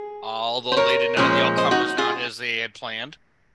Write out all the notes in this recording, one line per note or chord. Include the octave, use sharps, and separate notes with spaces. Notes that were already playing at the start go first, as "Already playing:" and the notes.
Already playing: G#4
C5
A#4 C#5
A#2 F3 G#3 C#4
C5 D#5
D#4 F#4
F4 G#4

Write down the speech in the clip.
Uh, although they did not, the outcome was not as they had planned.